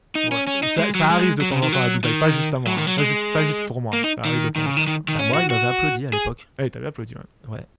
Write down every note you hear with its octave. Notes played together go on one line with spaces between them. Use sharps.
D#4
C#4
C#4
D#4
G#3
F#3
G#3
F#3
C#3
D#3
F#3
D#3
F#3
D#3
F#3
G#3
A#3
D#4
D#3
D#3
C#3
D#3
D#3
D#3
C#4
F#4
F#4
G#4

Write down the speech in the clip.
ouais. Ça, ça arrive de temps en temps à Dubaï, pas juste à moi, hein. pas, juste, pas juste pour moi. Ça arrive de temps en temps, tu vois. Bah, moi, ils m'avaient applaudi à l'époque. Ah, il t'avait applaudi, ouais. Ouais.